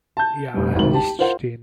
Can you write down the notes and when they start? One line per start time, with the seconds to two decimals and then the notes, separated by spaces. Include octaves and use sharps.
0.17 A5 G6
0.54 F1 G2
0.76 G#1 D2 D#3 F#7
0.92 G4 A5
1.19 F4 A#4 C5 F5 F#5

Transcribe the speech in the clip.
ja, Licht stehen.